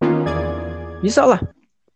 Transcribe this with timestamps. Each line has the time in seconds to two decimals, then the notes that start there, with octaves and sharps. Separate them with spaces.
0.01 D#3 A#3 B3 C#4 F4
0.26 E2 G#4 D5 G#6